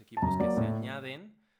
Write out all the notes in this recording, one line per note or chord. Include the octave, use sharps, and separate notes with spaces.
A5
F#2 A#5
F#3 A#3 D5
A2